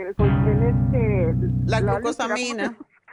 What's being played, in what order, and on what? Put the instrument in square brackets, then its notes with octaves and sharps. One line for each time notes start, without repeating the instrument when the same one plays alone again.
[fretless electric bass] B1 F#2 C#3 G3